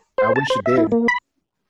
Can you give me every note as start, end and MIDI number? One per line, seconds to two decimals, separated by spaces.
0.18 0.33 72
0.36 0.47 81
0.50 0.60 72
0.66 0.76 76
0.77 0.87 64
0.92 1.07 58
1.08 1.18 83